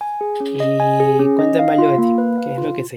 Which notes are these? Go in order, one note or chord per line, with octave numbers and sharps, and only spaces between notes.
G#5
G#4
C#4
D#5
G#5
G#4
C#4
D#5
F5
F4
A#3
B4
F5
F4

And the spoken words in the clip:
Y cuéntame algo de ti. ¿Qué es lo que se